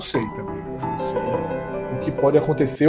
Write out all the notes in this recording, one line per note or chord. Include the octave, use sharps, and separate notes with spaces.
E3 B5
G3
E3
C3
E3 A5
G3 C5
G3 B4
C5
E3 B4
C3 C5
G3
D5
G3
C5
E3
G3 B4
E3
C3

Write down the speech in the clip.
sei também. Né? Não sei o que pode acontecer